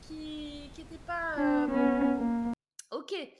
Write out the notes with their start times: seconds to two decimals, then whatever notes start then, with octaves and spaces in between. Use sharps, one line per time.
1.35 D4
1.71 B3 C#4
2.17 A#3